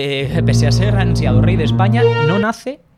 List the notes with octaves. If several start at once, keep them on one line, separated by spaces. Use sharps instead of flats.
A#1
A1
A#2
A#4